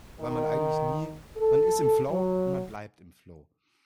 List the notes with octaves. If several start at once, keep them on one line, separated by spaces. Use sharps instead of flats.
D#3
A4
F#3